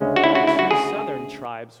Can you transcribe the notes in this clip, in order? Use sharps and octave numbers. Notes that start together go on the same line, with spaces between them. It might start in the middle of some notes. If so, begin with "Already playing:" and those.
Already playing: D2 C#3 G#3 C#4
F#4
E4
F#4
E4
F#4
G#4